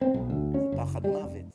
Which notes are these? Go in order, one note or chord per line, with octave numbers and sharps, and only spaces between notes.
C4
B1
D2
C#4
F#1
G3
F1